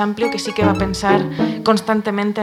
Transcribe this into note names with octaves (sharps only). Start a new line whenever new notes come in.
C#4 C#6 C#7
B4 G#5 C#6
G2 F#3 D#4 A4
B1 E6
D#3 C#4 D4 F#4 C5
E3 A3 A#3 D#4